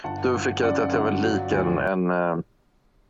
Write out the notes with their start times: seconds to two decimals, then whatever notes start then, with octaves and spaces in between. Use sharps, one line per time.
0.04 G1 F#5 A5
0.34 G1
0.63 F#2 D5 F#5
0.92 G1
1.22 F#3
1.51 D2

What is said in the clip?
Då fick jag att jag var lik en, en uh,